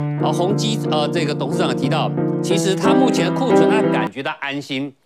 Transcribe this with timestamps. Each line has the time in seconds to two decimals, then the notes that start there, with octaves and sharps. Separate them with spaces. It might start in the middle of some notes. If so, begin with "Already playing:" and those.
Already playing: D3
0.18 F3 A#3 D#4
0.50 D3
0.84 F3 A#3 D#4
1.17 D3
1.51 F3 A#3 D#4
1.83 D3
2.17 F3 A#3 D#4
2.51 E3
2.83 G3 C4 D#4 G4
3.17 E3
3.50 G3 C4 D#4 G4
3.84 E3